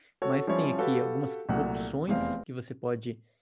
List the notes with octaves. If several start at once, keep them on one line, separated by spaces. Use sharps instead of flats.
F#4 A4 C#5
F3 G3 C#4 E4 C#5
F#4 G4 A4 B4 F5
C2 A#2 F#3 A3 F#5
F1 E2 C4 F5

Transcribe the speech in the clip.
Mas tem aqui algumas opções que você pode